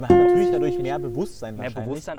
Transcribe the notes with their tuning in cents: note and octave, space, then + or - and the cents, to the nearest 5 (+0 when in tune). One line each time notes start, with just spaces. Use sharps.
F4 +30